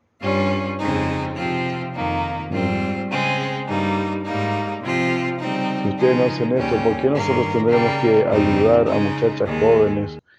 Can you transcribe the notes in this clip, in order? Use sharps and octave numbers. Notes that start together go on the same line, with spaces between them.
G2 G3 C#4 F4
F2 C#3 G#3 C4 D#4
C3 F3 C4 F4
F2 D#3 A#3 D#4
G#2 G3 C4 F4
C#3 G#3 C4
G2 G3 A#3 D#4
G#2 G3 A#3 D#4
C3 F3 C4 F4
C#3 G3 C4 D#4
C#3 F3 G#3 D#4
D#2 C#3 G3 C#4
G2 D#3 A#3
C#3 G3 A#3
F2 C#3 G3 C4 D#4
C#3 G#3 D#4
D#2 D#3 G#3